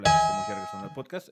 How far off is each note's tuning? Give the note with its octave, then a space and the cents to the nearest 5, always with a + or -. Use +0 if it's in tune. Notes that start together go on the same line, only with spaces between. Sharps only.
E5 -45 G#5 +0